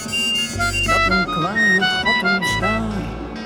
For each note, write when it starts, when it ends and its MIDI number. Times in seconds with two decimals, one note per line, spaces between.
0.12 0.44 101
0.58 0.69 77
0.73 0.85 101
0.88 1.08 76
1.10 1.26 77
1.27 1.46 87
1.55 1.77 94
1.81 2.04 78
2.04 2.21 83
2.24 2.39 77
2.41 2.59 83
2.62 2.76 76